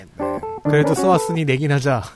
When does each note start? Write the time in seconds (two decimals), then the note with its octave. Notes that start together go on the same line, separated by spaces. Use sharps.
0.20 D4 G4 C5
0.43 A4
0.65 D3 D#3 D4
0.83 C#4 D4 A#4 B4
0.96 C#4 F#4 F#5
1.15 A4 B4